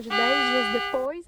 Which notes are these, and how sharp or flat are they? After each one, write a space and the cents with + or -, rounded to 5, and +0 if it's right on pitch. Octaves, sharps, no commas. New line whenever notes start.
G4 +40 F#5 +0